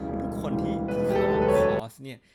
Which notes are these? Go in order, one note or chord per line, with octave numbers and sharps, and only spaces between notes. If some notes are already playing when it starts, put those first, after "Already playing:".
Already playing: E1 D2 C#3 E3 G3
E1
D2 C#3 E3 G3
E1 B4
G4
A4
D2 D3 F#3
B4
C#5
B4